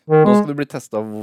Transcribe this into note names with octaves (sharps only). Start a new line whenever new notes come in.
D#3
G#3